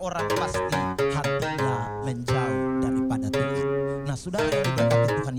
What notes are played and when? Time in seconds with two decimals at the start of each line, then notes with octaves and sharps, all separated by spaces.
0.19 G#2
0.30 G#2
0.36 F#2
0.54 F#2
0.72 F#2
0.99 C#3
1.24 C#3
1.42 D#3
1.58 G#2
2.28 C3
3.34 C#3
4.38 D#3
4.52 C#3
4.64 C3
4.78 A#2
4.91 A#2
5.08 G#2